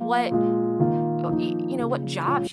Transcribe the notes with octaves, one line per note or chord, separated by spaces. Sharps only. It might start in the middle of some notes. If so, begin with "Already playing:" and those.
Already playing: F3 A#3 F4
A#2 G#3 F4
D#3 A#3 F4
F3 A#3 D#4
C#3 A#3 F4
A#2 F3 G#3 C#4 F4